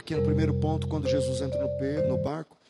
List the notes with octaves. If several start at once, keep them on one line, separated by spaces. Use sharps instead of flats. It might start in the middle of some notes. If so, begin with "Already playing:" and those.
F2 C3 G3 A#4
C5
D5
G2 D#3 G3 C5